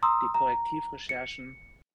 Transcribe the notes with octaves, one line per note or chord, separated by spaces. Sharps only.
A#5 C6 D#6 E6
A#5
C#7